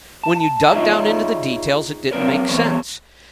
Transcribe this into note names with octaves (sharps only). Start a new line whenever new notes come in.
A5
D#4 F4 G#4 C#5 D#5 E5
F#3 C4 A#4 B4 C#5
E3 G3 B3 C5 C#5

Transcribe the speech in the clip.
When you dug down into the details, it didn't make sense.